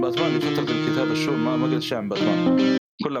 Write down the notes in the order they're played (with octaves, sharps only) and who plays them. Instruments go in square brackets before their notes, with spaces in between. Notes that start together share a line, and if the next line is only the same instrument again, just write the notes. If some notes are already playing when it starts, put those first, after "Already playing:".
Already playing: [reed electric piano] F4
[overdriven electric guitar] D#3
D3
D#3
G3
[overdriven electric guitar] F3 [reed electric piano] D#4
[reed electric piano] C4
[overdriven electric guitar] G3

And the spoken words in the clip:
باتمان لفتره يمكن ثلاث شهور ما ما قريت شيء عن باتمان. كله